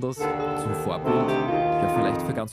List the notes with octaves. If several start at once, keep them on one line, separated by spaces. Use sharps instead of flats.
D#2 D3 A4
A4
D#2 D#3
D2 C3 D#3 A4
G4
D#2 D#3 F4
F2 D#3